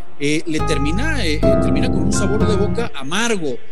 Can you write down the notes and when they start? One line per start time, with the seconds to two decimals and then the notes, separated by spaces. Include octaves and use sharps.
0.59 G#1 G#4
1.43 F#1 C2 F2 E5 D#6
2.13 C5 F5
2.40 A#1 F#2 F3 D#4 G#4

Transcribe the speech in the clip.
Eh, le termina, eh, eh, termina con un sabor de boca amargo.